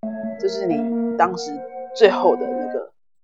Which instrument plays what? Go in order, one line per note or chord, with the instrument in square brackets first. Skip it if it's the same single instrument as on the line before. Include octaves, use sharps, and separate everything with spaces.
[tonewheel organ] A3 [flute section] C#5
[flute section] E5
A#4
E5
[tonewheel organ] A#3 [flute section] A#4
[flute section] A#4
A#4
A#4
F#5
C5
C5
C5
[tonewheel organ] B3 [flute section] C5
[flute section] F#5
C5
D#5